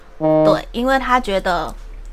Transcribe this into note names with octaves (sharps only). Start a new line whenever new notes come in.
D#3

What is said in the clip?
对，因为他觉得